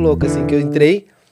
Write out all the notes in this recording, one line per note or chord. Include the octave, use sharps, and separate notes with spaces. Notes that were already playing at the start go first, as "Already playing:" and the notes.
Already playing: E2
D3 E3